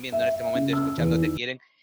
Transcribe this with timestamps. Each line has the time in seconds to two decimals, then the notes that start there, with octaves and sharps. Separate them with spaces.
0.12 E5
0.55 C#3
0.73 E6
0.97 E2
1.21 D#3